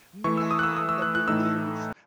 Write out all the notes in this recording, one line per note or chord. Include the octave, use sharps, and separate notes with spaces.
E3 A3 E4 C#6
E6
D#6
F#6
E6
D#6
E6
F#6
F#6
A2 E3 A3 D#4 E6